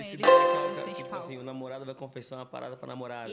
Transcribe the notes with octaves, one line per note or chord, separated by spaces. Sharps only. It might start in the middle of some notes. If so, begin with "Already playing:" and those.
G3 F4 C5